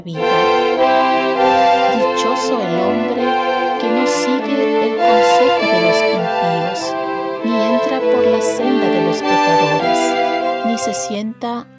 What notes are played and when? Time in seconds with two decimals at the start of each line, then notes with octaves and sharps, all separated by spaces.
0.18 B3 F4 A4 C5 G5
0.78 C4 E4 G4 C5
1.38 C4 G4 B4 F5 A5
1.98 C4 F4 A4 C5
2.58 B3 D4 F4 B4 E5
3.19 B3 F4 A4 C5 G5
3.79 D4 F4 B4
4.39 A3 D4 A4
4.99 F4 B4 F5 A5
5.60 A3 E4 A4 D5
6.20 G4 B4 F5 A5
6.80 E4 G4 C5
7.40 E4 A4 C5 E5
8.01 A3 E4 B4
8.61 A3 D4 G4
9.22 D4 G4 B4 D5 A5
9.81 B3 E4 G4 B4 F5
10.42 G4 C5 F5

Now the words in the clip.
vida. Dichoso el hombre que no sigue el consejo de los impíos, ni entra por la senda de los pecadores, ni se sienta